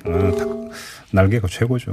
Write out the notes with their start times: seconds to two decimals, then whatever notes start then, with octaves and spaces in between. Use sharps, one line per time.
0.07 G#4
0.14 G4
0.22 A#3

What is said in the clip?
아, 닭, 날개가 최고죠.